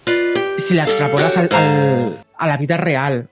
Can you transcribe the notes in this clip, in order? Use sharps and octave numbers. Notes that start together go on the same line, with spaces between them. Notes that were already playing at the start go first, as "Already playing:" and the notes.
F4 B4 D5 D#5
G4
G3 A4 F5
D3 F#4 G4 C#5
G#2 G#4 C5 F5 A#5